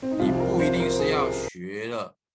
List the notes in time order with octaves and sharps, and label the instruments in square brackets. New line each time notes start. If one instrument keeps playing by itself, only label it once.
[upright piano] C4
D#4
C2 C3 F3 F4
A#4
C5
C5
A#4
G#4
A#4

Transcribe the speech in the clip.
你不一定是要学了